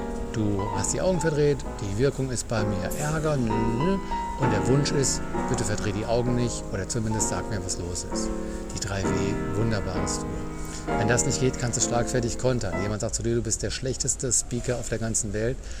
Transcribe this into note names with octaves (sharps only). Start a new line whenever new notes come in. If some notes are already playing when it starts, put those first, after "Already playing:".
Already playing: B2 G3 A#3 C#4 A#5
B5
A#5
D#3 G#3 B3 A5
G#5
A5
B2 G#3 B3
A#2 F#3 A3 C4
E3 G3 B3 A#5
B5
A#5
C3 D#3 F#3 A#3 C#4 A5
A#2 F#3 B3 A#5
D#3 G#3 C4
A5
C3 F3 A#3 C#4 A#5
A2 F#3 A3 C4
C3 D#3 G3 A#3
D#3 G#3 B3
D#3 G3 A#3 C#4 F5
E3 A3 C4
C3 F3 G#3 B3 E5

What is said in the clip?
du hast die Augen verdreht, die Wirkung ist bei mir Ärger und der Wunsch ist, bitte verdreh die Augen nicht oder zumindest sag mir, was los ist. Die 3W, wunderbares Tool. Wenn das nicht geht, kannst du schlagfertig kontern. Jemand sagt zu dir, du bist der schlechteste Speaker auf der ganzen Welt